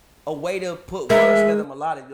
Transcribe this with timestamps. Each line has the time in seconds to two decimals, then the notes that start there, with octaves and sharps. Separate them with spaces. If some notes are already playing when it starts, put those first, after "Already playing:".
1.10 G#3 A#4 E5